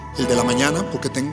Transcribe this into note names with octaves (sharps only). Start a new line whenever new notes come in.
G#2 E3 G#3 B3 B4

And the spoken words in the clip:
el de la mañana, porque